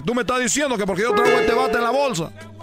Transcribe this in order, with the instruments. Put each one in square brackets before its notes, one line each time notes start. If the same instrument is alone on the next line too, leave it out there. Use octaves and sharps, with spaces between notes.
[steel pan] G#4
[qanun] A4 F5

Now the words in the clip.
Tú me estás diciendo que porque yo traigo este bate en la bolsa.